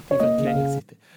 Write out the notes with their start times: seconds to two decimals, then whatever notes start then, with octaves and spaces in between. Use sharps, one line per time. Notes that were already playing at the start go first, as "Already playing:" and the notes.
0.11 C#5
0.20 A#3 D#5
0.38 C#3
0.47 F5
0.54 C#3